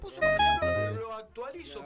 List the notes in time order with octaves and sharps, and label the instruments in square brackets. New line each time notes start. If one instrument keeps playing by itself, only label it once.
[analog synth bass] G1 [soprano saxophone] D#5
[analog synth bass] D2 [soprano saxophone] G#5
[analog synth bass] F2 [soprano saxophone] D#5
[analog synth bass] G#2